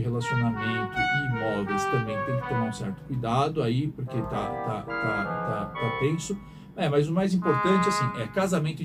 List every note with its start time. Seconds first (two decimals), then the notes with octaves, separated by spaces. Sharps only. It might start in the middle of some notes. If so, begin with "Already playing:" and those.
0.21 A#4
0.55 F#4
0.94 F#5
1.33 A#4
1.66 G4
2.08 C#5
2.41 B3
4.07 C3 D#3 F3
4.32 G3 A#3 B3 E4 G4
4.88 A#2 A#3 E4 G#4 F5 F6
5.23 G#2 E3 F3
5.75 C2 G3 A4 B5 C#6
7.43 G#3